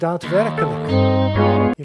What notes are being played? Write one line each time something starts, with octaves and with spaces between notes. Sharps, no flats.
D#2
A4
G2 C4 D#4
G2 G#3 B3 F4 C#5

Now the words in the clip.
daadwerkelijk je